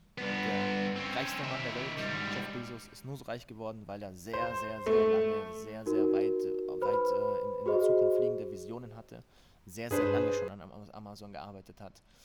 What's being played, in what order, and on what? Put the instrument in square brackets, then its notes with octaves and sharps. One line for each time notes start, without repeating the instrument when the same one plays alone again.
[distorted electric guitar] G2 B3
C4 C#4
D#3 E5
G#2 G3
[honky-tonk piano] C5
A3
[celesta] D#4 F#4 A#4
B4 C5 B5
F#4 G#4 C5 D#5
[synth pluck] G2 D4 [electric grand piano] G#4 B4 C5